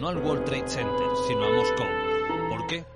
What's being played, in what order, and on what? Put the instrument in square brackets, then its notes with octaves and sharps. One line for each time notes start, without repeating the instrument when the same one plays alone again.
[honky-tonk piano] F1 B3 [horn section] G#3 G#4
[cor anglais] B4
[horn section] G2 A4
[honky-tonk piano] E3 A#5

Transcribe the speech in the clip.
no al World Trade Center, sino a Moscú. ¿Por qué?